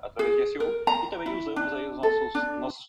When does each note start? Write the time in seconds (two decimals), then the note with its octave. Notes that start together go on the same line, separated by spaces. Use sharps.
0.19 G#4
0.60 A#4
0.87 A#5
1.26 E4
1.56 D4
2.03 A4
2.35 D4